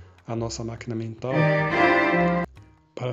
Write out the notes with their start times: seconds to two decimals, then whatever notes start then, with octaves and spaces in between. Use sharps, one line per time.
1.31 D#3 G4 D5
1.68 D4 E4 F4 G4 C5
2.11 F3